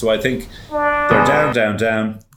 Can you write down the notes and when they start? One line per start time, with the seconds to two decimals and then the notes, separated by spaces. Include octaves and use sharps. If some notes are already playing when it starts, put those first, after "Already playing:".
0.71 D4
1.09 C#2 B2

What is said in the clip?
So I think they're down, down, down